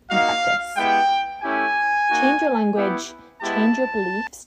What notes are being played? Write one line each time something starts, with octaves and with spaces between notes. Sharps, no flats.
A#3 D#4 F#4 F5
G#3 B3 E4 G4 G5
A3 C#4 E4 G4 G#5
A#3 D#4 F#4
B3 E4 G4
G#3 B3 E4 G4 A5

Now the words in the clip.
and practice. Change your language, change your beliefs,